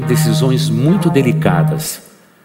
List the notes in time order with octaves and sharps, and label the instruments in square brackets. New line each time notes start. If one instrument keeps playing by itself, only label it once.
[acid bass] D#3
F3
D#3
F3
D#3
D#3